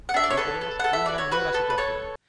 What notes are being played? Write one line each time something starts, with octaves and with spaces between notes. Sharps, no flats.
F#5
D4 E5
D5
C#5
A4 B4
A4
A4 F#5
E5
F#4 D5
C#5
F#4 B4
A4
B4
A4 C#5